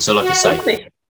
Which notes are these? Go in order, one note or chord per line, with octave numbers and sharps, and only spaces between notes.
F#4